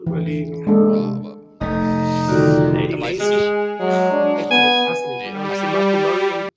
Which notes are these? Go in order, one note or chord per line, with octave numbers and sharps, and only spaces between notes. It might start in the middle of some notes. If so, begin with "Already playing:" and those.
E3
G#3 A#3 D4 A4
F1 A3 D#4
D3 D#3 F4 F#4 D5
G#3 G#4
F#3 G#3
D4
B3 G#5
G3